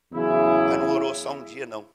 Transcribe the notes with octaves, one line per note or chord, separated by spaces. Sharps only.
E2 C#3 F#3 E4 G#4